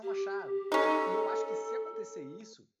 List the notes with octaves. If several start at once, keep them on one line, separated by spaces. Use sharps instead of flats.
G4
C#4 D#4 A4